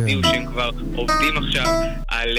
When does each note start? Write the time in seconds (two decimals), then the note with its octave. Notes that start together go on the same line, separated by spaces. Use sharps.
0.23 E2 C#3 E3 E4
0.80 G2 D#3 G#3 C4 E4
1.08 D#4
1.36 F#1 F#2 D#3 G#3 C4
1.65 E4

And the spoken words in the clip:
הודיעו שהם כבר עובדים עכשיו על...